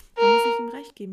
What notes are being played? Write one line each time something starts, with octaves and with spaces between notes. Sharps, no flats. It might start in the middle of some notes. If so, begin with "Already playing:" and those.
A#4